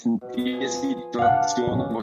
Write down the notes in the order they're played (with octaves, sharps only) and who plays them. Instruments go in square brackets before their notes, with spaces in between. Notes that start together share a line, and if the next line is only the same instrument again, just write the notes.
[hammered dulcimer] B2
F3 G#4 G#5
[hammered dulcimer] D4 G4 D5 [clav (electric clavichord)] F5 F#5
[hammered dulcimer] C#3 C#4